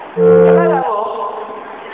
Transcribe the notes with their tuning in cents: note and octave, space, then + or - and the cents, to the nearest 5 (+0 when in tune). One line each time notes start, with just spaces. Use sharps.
F3 +0 A4 +35